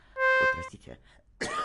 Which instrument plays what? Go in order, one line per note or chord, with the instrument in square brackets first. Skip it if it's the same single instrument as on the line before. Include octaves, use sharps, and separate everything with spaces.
[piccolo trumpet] C5